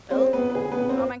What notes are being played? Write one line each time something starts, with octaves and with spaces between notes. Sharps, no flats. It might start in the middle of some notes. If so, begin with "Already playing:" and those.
G#3 C4 C5
F2 B3 B4
B4
D3 G#4
B3 B4
F2
C4 C5